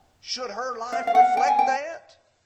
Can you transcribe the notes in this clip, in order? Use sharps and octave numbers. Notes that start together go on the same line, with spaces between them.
F5
F5
F#5
G5
G#5
G5